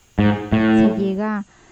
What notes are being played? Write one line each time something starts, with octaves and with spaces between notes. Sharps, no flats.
G#2
A2